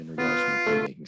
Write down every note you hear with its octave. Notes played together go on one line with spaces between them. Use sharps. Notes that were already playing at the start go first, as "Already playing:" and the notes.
B3 F4
A3